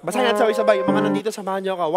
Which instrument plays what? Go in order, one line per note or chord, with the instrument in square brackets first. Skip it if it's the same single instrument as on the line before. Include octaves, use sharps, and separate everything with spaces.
[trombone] G#3
C5
[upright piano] D3 G3